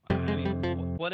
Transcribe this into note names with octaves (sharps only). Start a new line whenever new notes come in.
F2 C3 G3
G#3
G3
F3